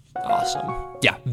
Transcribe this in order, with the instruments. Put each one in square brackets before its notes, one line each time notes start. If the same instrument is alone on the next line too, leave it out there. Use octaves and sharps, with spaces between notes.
[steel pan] C#5 F#5
F5
F#4 F#5
G#5
F#4 C#6
C#5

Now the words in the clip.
Awesome. Yeah,